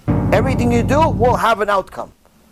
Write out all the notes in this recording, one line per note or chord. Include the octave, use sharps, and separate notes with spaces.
G#1 F#2 A#2 D3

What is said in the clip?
Everything you do will have an outcome.